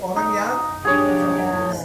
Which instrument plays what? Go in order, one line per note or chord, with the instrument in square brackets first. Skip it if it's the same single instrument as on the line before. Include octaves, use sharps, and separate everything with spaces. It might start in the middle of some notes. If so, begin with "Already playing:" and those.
[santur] D#4
[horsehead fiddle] D4 G4 [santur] G#4 C#5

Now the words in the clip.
orang yang percaya.